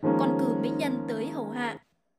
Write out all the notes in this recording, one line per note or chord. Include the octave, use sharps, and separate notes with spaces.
D#3 F3 G#3 A#3 C#4